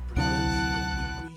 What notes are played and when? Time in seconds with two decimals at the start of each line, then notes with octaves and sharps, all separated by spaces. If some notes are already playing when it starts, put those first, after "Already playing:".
0.16 D2 C3 F#3 E4 F#5 A5 F#6 D7